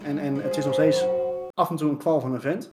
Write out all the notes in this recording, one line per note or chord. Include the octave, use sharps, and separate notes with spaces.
G#3
F3
G#4
C#3
F#2
F#4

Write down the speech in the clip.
En, en het is nog steeds af en toe een kwal van een vent.